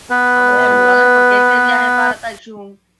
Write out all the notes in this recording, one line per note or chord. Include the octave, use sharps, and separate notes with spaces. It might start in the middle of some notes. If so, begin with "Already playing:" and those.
B3 B4